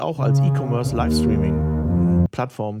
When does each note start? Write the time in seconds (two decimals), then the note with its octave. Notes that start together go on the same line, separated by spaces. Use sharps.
0.19 C#3
0.91 D#2
1.87 F2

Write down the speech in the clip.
auch als E-Commerce-Livestreaming-Plattformen